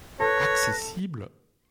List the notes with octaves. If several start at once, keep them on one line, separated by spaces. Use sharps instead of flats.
A4 B4 C#5 A#6